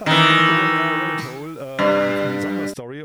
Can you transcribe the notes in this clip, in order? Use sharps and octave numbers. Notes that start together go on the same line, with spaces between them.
D#3 E3
G2